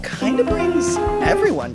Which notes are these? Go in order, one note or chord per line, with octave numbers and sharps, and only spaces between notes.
C4
C4
E4
F4
G#4
G#4
G4